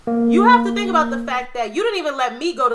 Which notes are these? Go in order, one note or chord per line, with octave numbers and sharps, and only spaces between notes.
A#3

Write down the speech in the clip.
you have to think about the fact that you didn't even let me go to